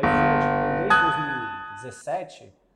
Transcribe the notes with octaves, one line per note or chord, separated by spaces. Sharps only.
G1
A5 D#6 F#6 G#6